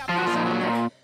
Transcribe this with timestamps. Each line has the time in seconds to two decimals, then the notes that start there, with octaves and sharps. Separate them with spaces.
0.09 F3 F4
0.18 F#4
0.27 A#2 F4
0.36 D#4
0.46 F#3
0.63 A#2